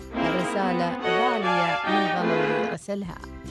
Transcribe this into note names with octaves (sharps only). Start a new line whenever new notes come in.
A#3 C4 D#4 E4 G#4 A#4
B3 C4
F#4 A4 C#5 D#5 F#5
D5 F5 G#5 A5
D#4 F#4 G4 D5 G5
A3 A#3 C4 F4 G#4 B4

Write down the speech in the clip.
الرسالة غالية من غلا اللي رسلها.